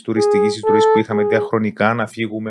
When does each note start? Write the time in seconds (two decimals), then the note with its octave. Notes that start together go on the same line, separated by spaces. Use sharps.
0.17 G#4
0.64 A4
1.11 G#4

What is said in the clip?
τουριστικής εισρωή που είχαμε διαχρονικά, να φύγουμε